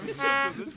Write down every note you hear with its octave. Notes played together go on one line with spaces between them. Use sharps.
C#4